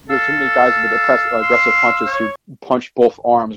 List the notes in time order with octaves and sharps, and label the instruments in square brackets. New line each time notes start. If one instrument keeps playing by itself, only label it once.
[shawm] A4 [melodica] F5 E6
[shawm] C6
C#5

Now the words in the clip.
There's too many guys with aggressive punches who punch both arms.